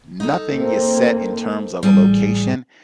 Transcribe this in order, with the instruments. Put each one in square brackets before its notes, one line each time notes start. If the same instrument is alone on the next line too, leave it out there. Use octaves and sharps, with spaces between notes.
[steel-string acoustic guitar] D#4 A4
[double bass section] A#3 C4
[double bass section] A1 [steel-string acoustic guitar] G3 G#4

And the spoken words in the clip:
Nothing is set in terms of a location.